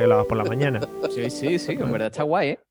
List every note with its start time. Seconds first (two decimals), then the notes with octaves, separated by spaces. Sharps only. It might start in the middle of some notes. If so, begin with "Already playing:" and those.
Already playing: B4
0.23 A2 E3 A3 C#4 G4
0.74 F#2 E3 A3
1.24 E2 D3 F#3 B3 D4
1.75 A3